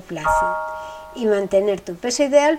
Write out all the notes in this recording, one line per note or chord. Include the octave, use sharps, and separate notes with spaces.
D#5 G#5 A#5 C#6 D#6 F6